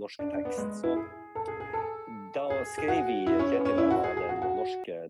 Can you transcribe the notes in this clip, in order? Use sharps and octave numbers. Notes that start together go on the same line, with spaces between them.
D4
D4
B3
G#3
E4
G#4
A4
G#4
G#4
A4
G#4
G#4
F#4
E4
C#4
B3
C#4
E4
F#4
G#4
G#4
F#4
F#4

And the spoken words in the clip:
norsk tekst. Så da skrev vi, Kjetil og jeg, da, den norske